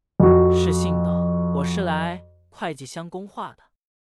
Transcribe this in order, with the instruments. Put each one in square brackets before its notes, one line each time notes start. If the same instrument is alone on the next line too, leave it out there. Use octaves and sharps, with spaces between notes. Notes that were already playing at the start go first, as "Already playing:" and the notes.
[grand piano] F2 F#4